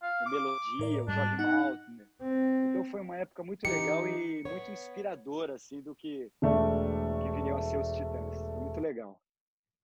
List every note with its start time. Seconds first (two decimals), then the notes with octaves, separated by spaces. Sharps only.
0.02 F5
0.26 D6
0.79 A2 A#4 D5
1.08 G#2 G3 D4
1.39 D#4 F#5
2.22 C4
3.65 E3 D#4 G4 C#7
4.45 B3 C#5
6.42 E1 A3 D5